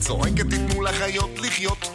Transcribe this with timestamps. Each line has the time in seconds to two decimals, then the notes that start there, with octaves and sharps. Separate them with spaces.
0.13 C#4
0.23 G#3
0.34 E3
0.44 C4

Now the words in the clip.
צועקת תיתנו לחיות לחיות